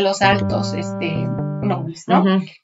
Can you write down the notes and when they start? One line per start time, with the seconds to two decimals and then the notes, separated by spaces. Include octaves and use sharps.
0.23 B2 G3
0.32 A2
0.41 G2
0.50 A2
1.16 B2
1.38 D3
1.62 C3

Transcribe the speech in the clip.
los altos este, nobles, ¿no?